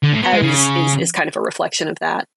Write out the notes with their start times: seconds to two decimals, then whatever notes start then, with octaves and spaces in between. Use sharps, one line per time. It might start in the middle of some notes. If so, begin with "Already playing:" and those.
0.03 D3
0.13 A2
0.23 B3
0.33 G#3
0.42 C#3